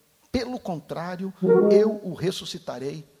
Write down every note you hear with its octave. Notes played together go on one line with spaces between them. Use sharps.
F#3
A#4
F#4
G#3